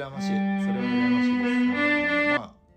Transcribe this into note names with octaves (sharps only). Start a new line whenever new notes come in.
G3
B3
B3
D4
D4